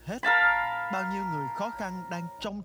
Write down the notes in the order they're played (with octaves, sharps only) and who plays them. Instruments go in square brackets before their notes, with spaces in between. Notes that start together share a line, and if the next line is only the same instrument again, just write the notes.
[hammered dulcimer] A#4 F5 A5 B5